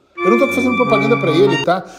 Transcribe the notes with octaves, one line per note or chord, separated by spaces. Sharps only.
F4 D6
F#2
C#3
C#3
A#5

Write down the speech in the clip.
Eu não estou fazendo propaganda para ele, tá?